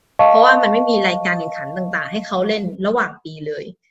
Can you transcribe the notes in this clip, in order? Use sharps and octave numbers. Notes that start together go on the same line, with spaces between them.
D#5 F5 A5 C#6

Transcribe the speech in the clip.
เพราะว่ามันไม่มีรายการแข่งขันต่างๆ ให้เขาเล่นระหว่างปีเลย